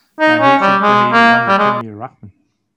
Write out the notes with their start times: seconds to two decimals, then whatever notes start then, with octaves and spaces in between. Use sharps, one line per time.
0.20 D#4
0.41 C#4
0.61 G3
0.82 G#3
1.12 A#3
1.48 G3
1.59 G#3